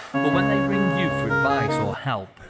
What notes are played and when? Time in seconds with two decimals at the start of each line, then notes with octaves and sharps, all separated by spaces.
0.14 C#3 C#5
0.33 C#2
0.52 C#4
0.71 G#3 C#5
0.91 C#3
1.10 C#2
1.29 C#3 A#4
1.48 C#2 G#4
1.68 A#3 D#4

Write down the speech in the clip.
but when they ring you for advice or help,